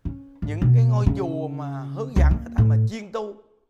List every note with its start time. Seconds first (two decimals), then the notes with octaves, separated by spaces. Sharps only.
0.05 C#4
0.42 G#1
0.62 B2
1.06 C#3
2.16 C#2
2.31 A#3
2.58 A2